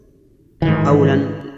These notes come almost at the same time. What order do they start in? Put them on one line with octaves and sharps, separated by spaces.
E3 D#3 G#2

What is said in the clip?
قولا